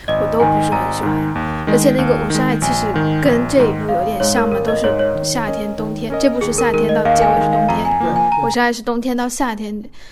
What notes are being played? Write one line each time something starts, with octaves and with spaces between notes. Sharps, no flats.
G#1 D#5
G#2 D#3 G#5
G#1 A#5
G#2 D#3
D#2
D#3 G#3
D#2
D#3 G#3
A#1 G#5
G#2 D#3
A#1
G#2 D#3
G#1 F5
G#2 G#3 C#5
A#4
G#1 A#4
D#5
G#2 G#3 C#5
C#5
D#3
C#4 A#4 D#5
D#3
C#4 A#4 D#5
D#2 G#4
A#4
D#3 G#3 A#4
D#5
D#2 F5
G#5
D#3 G#3
F5
F2 A#5
G#5
F3 A#3
G#5
A#5